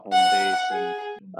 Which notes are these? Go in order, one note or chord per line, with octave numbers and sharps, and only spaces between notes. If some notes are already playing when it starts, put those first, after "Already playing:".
F#5
G#4